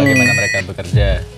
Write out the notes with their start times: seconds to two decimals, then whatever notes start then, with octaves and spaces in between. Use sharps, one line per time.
0.06 B6
0.16 D#7
0.26 A#6